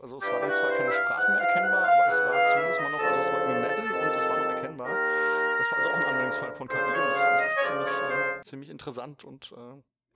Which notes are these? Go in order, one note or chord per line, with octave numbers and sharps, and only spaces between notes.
G2 E3 G4
G4
F#4
C5
E5
F5
G#2 E3 F#5
F5
F#5
F5
E2 C#3 E3 F#5
F5
D#5
E5
D#5
D2 C#3 F3 A4
F2 C3 D#3
D#2 D#3 A#4
D2 C#3 E3
D2 C#3 F3 C5
C#5
F5
D#5
C#5
D2 C#3 F3 D5
C#5
C5